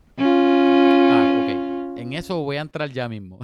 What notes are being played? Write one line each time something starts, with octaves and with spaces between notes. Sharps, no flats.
C#4 F4